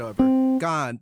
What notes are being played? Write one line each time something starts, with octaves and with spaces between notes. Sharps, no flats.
C4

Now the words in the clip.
however, God,